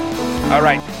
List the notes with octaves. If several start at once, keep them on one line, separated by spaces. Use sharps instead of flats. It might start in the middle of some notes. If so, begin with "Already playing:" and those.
Already playing: E4
B3
D2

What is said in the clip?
All right,